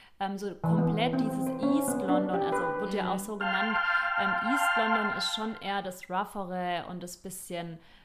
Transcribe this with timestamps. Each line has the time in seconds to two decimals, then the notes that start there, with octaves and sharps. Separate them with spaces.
0.64 E3
0.78 B3
1.13 C4
1.47 C5
1.63 C#4
1.88 B3
2.09 D4
2.34 G4
2.52 B4
3.41 F5 G5 A5 C6 F6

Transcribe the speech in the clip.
ähm, so komplett dieses East London, also wird mhm. ja auch so genannt, ähm, East London ist schon eher das roughere und das bisschen